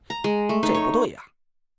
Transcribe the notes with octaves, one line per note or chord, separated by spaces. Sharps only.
A#5
G#3
A3
D#4
C#5